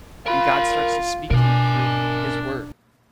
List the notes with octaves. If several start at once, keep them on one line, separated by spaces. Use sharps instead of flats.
F4 A#4 B5
B2 D4 A#4 G#5